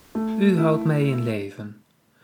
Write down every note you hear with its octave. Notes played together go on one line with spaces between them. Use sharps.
A3
E4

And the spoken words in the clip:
u houdt mij in leven.